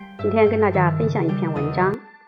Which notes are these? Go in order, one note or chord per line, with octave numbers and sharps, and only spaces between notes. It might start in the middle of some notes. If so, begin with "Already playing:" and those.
Already playing: G3 G5
G2 E5
G2 G5
D#3 E5
C#3
G3 G5
E2 D#5